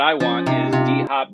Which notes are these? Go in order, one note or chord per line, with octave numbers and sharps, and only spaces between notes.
F3 C#4
C3 D#4
G4
C3 F4